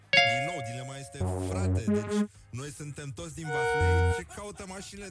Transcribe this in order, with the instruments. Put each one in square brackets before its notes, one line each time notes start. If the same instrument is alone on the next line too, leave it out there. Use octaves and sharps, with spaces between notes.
[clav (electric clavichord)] C#5 F5
[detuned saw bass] F#2
G#3
[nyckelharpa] A#4 F#5
[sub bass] F2